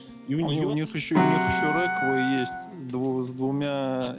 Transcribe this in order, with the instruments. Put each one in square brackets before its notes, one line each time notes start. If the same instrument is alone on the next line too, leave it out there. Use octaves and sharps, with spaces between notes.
[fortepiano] C3 F#3 [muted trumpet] F#5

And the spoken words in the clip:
И у У, нее у них еще у них еще рековые есть дву- с двумя